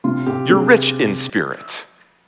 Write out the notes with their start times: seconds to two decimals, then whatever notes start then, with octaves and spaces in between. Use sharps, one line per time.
0.04 C3 F4
0.26 C4 G4
0.50 C3 G#4